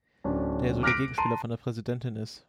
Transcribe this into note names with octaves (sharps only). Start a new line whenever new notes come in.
D1 C#4 D4
D6 F6 F#6 A#6 B6 D7
A5 A#5 C6 D#7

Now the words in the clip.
der so der Gegenspieler von der Präsidentin ist.